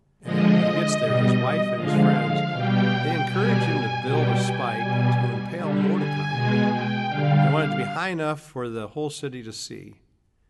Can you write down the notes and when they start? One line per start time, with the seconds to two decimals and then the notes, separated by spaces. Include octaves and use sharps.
0.23 D3 F3 G#3 D#5
1.00 B2 G3
1.76 D3 F3 G#3 F5
2.52 B2 G3 G5
3.28 B2 G3 G#5
4.04 B2 G3 G5
4.42 G#5
4.81 B2 G3
5.57 D3 G3
5.95 G#5
6.32 B2 G#3
6.70 G5
7.08 D3 G3 F5